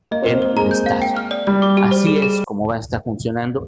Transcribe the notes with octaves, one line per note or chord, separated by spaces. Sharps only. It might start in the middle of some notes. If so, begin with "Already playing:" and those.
A#3 D#5
C4
C5
C4
A#3 C5
G#3 A#5
G6
F5
G5
F6
D5
G3 D5
D6
G4
C5
G#4
G#4